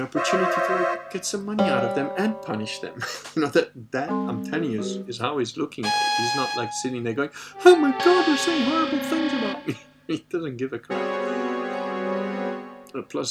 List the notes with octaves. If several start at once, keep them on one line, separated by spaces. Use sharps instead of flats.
F4 C5 C#5 D#5 E5
G3 C#5
G3 C4 A4 C6
A4
G3 F#4 G4 B4
G#5
G4 A4
C4 C#5
D4
G3 B3 C4 F#4 G#4 C#5